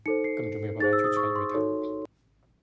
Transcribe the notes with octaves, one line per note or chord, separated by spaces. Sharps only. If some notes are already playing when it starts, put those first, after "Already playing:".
D#4 A4 C5 C#7
C7
D#4 G#4 C5 A6
E6
D#6
C#6
C6
D#4 F#4 A4 C#5